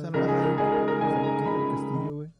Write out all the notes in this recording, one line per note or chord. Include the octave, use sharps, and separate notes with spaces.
C#2 C#3 G#3 D#4 A#4
G#4
A#4
C#2 C#3 G#3 D#4 G#4
A#4
A#4
C#2 C#3 G#3 D#4 G#5
A#5
C#2 C#3 G#3 D#4 B5
D#3